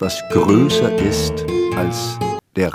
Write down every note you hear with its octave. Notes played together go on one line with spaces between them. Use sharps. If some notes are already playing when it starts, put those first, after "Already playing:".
E5
A3
F3
A3
D#2
F4
A#2
G#4